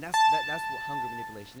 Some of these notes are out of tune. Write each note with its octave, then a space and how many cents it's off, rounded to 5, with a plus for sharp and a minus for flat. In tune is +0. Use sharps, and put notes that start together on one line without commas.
A5 +0